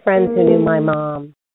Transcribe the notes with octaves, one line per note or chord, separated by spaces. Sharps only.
A#3
A#3
A#3
A3